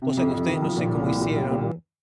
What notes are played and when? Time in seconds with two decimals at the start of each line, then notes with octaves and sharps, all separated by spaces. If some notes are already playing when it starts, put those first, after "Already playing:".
0.02 C3
0.17 F2
0.31 F2
0.46 D#3
0.62 F3
0.77 A#2
0.92 C2
1.05 C2
1.21 A#2
1.36 G3
1.51 A#2